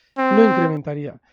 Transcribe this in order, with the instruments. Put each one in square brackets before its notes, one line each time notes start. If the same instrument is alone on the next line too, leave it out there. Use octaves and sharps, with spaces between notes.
[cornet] C4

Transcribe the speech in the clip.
no incrementaría.